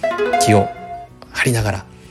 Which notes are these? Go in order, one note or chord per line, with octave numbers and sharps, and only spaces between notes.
E5
F4
G#4
B4
F5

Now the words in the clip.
気を張りながら